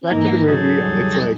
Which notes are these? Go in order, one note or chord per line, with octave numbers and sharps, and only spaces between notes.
G#2 D#3 E3 A#3 D#4
C#3 F#3 D#4 G#4 A4
E2 C#3 G3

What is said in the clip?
back to the movie. Yeah, it's Back like